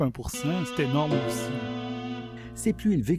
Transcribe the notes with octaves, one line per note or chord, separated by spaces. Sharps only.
B3
A#2 A3 F4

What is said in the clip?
1% c'est énorme aussi. C'est plus élevé